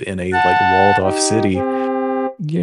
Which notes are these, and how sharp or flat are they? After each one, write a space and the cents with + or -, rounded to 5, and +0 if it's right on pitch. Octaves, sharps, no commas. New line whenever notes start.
F#5 -10 A5 +10
D#4 +0 G4 -20
C4 +0 G4 +35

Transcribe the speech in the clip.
in a like walled off city you're